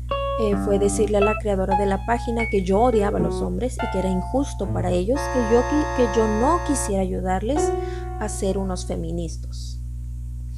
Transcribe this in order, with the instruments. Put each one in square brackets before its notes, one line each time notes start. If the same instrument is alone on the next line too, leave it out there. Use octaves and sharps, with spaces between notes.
[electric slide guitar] C#5
G2
E5
[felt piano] G#5
C#7
A4
F#3
[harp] F5 F#5 A5
[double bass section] A2
[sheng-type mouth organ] F4 C#5 A5 A#5 D#6
[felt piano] F4 F#4 F#5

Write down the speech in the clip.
eh, fue decirle a la creadora de la página que yo odiaba a los hombres y que era injusto para ellos, que yo, que yo no quisiera ayudarles a ser unos feministas.